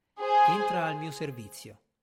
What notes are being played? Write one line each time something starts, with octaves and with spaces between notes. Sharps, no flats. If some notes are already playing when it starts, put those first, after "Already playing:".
G#4 C5 G#5